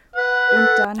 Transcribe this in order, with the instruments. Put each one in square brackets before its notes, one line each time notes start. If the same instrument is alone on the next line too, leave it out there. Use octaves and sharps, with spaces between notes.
[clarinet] B4 [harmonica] F#5
[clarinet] B4
A4